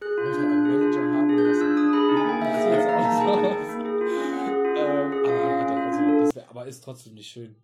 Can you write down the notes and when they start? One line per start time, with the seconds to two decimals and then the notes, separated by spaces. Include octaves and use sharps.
0.01 G#4 F#6
0.18 F4
0.26 G6
0.33 D4
0.50 D4 F#6
0.65 G#4
0.81 F4
0.97 D4
1.13 D4
1.29 G#4
1.38 G6
1.45 F4 F#6
1.61 D4 E6
1.77 D4 D#6
1.93 G#4 B5
2.09 D#4
2.17 G#5
2.24 A#3 G5
2.41 A#3 E5
2.57 G#4
2.66 F5
2.73 D#4
2.89 A#3 A#5
3.04 A#3 A5
3.20 G#4 G5
3.37 D#4
3.53 A#3
3.69 A#3
3.85 G#4
4.01 F4
4.17 C#4
4.33 C#4 F#5
4.48 G#4
4.65 F4
4.81 C#4
4.97 C#4
5.12 G#4
5.28 F4 F5
5.44 C#4
5.61 C#4
5.77 F4
5.93 D4
6.09 A4